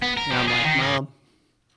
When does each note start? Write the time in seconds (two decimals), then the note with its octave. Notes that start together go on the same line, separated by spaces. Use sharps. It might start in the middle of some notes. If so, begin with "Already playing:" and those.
0.02 B3
0.17 A#4
0.31 F3 G4
0.48 F4 G#4
0.65 D#3
0.81 A#4 G#5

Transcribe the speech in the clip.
And I'm like, Mom,